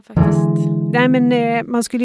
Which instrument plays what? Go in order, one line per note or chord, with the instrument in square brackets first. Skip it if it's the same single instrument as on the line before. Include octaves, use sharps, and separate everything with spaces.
[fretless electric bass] D3 E3 G3 G#3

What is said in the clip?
faktiskt... Nej, men eh, man skulle